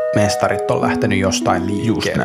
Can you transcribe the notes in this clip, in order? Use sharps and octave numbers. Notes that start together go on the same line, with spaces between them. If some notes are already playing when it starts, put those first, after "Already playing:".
Already playing: B4 D#5
F#5
G#4
B3
B3
E4
G#4